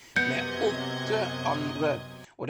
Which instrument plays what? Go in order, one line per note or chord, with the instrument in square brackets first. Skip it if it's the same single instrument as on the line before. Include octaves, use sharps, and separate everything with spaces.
[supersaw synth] F#2 C3 G#6 [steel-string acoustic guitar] B3 [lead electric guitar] D#5 [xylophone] G6 C#7